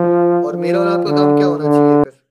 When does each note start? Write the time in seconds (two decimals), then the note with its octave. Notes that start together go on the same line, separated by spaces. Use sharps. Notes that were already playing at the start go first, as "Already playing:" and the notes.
Already playing: F3
0.52 F3
1.06 D3
1.62 D3